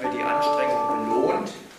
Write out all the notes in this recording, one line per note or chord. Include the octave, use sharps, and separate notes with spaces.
D4
D5
A4
D5
D4
A4